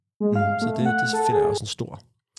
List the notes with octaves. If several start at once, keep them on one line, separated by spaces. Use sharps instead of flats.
G#3
F5
A3
F#5
A4
G#4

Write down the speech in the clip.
Mm. Så det, det finder jeg også en stor